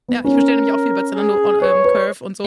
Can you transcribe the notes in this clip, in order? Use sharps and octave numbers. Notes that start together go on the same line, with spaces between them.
B3
C#4 A#4
G#4
B4 C#5
B4